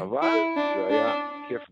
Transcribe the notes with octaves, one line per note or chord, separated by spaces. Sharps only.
E4
D4
D4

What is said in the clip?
אבל זה היה כיף